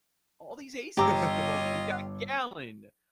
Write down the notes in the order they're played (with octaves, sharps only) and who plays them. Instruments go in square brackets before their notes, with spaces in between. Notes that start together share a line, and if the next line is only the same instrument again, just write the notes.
[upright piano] G1 D6 E6 [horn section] F4 C#5 D#5 [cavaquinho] G4 A#5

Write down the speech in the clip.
All these aces rolling. We've got Gallen,